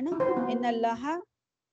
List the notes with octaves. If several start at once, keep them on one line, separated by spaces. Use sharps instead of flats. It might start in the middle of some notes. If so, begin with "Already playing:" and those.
E4
C5
F#4
B3